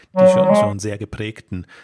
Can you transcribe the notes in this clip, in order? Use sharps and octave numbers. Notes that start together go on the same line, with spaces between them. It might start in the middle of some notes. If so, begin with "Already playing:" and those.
F#3
F#3
F#3
G#3